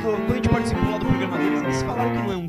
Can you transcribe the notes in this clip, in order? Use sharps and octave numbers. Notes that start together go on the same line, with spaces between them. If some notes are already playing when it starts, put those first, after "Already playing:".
Already playing: A2 E3
G3 A3
A2 A#3
F3 C4
A#3 C4
D3 F4
C3 C5
F2 A#2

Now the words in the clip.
no- quando a gente participou lá do programa deles, eles falaram que não é um